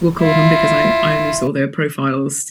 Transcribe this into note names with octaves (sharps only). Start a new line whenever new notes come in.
E4 F4